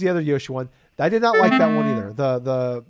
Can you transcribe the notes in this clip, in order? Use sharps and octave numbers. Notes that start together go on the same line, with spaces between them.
A4
A3
C4
A3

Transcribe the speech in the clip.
the other Yoshi one. I did not like that one either. The the